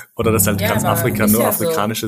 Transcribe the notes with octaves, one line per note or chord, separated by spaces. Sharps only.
G2 F3 G#3
A2 C#3 B3 C#4
G1 G#3 C4